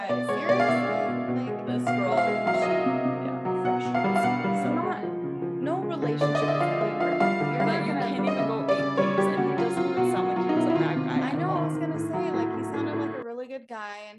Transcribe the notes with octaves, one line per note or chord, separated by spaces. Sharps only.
B2 D5
G#3 C#5
B2 D5
F5
B2 E5
G#3
B2
B2
G#3
B2
B2 F5
G#3
E5
F5
G#3
F#3 F5
E5
D#5
F#3 E5
C3
C3
C3
F#3
B2 F#5
B2
F5
G3
F5
B2 F#5
G3
B2
G#3
F3
C#3
F3
C#3
G#3
D3
D3 D5
D#5
D3
E5
F3 F5
G#3 E5
F3 F5
E5
G3 F5
D3
G3 F5
G3
G3
G3
D#5
C#3 E5
C#3
D5
C#3
G3 C#5
G3 G4
C#3 F#4
F#3 F4
F#3 F4
B2 F#4
F#3
F#3 F4
D#4
B2 E4
E4
D#3 F4
C3
C3
D#3
D#3
D#3
A2
F#3
A2
A2
A2
A2